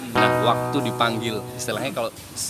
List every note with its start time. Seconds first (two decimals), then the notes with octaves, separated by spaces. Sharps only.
0.16 B2 D#4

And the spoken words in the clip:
Nah waktu dipanggil istilahnya kalau